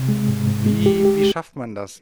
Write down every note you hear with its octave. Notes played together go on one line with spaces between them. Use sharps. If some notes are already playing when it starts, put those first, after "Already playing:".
Already playing: C3
G#3
G#2
G#2
G#3
G4
G4